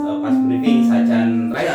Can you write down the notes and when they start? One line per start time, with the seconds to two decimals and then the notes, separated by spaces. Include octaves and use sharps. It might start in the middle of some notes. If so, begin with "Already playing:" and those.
Already playing: D4
0.29 C4
0.66 A#3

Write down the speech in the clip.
eh, pas briefing sacan Aya,